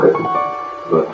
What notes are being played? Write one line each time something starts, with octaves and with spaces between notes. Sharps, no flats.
C#6
F#5
D5